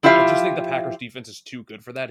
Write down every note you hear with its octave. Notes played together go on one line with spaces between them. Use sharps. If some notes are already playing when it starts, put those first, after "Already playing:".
F3 E4 F4 G4 E5 F5